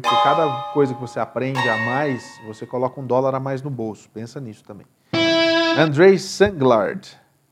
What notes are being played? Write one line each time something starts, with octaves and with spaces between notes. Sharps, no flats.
D5 G#5 C6 D#6
C#5 A5 A#5
E4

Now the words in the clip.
Porque cada coisa que você aprende a mais, você coloca um dólar a mais no bolso. Pensa nisso também. Andrei Sanglard.